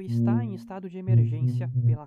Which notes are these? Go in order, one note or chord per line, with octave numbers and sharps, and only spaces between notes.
A#2
A#2
B2
B2
A#2